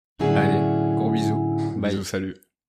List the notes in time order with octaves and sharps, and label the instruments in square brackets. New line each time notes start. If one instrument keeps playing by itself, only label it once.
[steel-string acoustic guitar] A2 D3 F#3 C#4 E4 G#4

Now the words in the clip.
Allez, gros bisous. Bye. Bisous, salut.